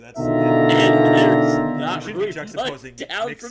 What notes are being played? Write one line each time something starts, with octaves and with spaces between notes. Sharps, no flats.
B2 D3 D#3 F4 E5 A#5